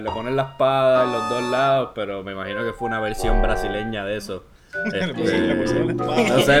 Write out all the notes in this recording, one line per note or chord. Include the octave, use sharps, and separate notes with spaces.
A#5
F#3 C#4 D4 A#4 A5 D#6
C5
G5
F#2 G4
F3 G4 D5 F#6
F3 G3 C#4 E4 A#4 B4
A3 A#3 C4 D4 E4 F#4
B2 G3 B3 D4 F4 F#4
A4 B4 C#5 F#5 D#6 E6
G#3 C5 E5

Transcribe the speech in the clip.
le ponen la espada en los dos lados, pero me imagino que fue una versión brasileña de eso. Le pusieron- Este, le pusieron la espada. No sé,